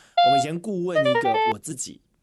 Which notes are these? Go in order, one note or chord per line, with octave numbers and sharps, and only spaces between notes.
F5
D#5
D5
A#4
G4
A4